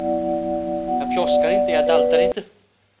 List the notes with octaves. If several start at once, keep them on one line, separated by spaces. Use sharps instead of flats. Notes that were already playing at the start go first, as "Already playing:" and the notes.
Already playing: F#3 B3 E4 D5 F#5
B3 F#4 F#5
D5
B4